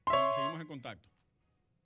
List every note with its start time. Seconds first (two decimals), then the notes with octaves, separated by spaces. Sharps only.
0.07 C6
0.10 E5
0.13 C#5